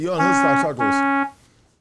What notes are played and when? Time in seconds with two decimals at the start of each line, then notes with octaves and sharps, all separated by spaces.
0.18 C#4
0.79 C#4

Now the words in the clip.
You on Hoodstocks? Talk to us.